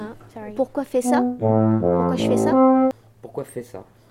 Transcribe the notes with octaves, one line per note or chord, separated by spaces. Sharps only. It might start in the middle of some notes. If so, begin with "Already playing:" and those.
B3
A2
F2
A1
C4